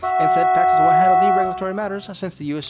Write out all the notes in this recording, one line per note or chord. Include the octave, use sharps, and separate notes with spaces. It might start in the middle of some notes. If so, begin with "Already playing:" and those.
F#4 E5